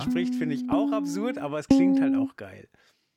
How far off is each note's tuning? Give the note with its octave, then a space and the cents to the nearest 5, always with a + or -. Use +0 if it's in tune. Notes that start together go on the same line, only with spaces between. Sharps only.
B3 +20
C#4 +40
C#4 -40